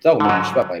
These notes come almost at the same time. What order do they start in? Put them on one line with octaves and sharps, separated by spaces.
D3 G#2 F#3